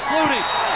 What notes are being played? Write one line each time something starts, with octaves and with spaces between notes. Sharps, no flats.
G#5 A#5 B5 C#6